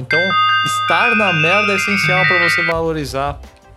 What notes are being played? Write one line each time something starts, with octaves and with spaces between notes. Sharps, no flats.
G6 C7
D#6
G6
D#6
F#6 D7
D#7
D#6
E7
G6 F7
E7
D#6
D7
F6
C7
D6
C#7
G6 C#7
B6
D#6 A#6
B6
F6 A#6